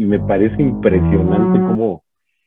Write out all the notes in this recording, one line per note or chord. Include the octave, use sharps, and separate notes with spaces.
G1
G#1
E2
F#3